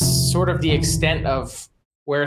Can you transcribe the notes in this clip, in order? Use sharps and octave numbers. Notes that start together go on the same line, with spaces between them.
D#1 C2 C3 F3
F1 A#1 D#3 E3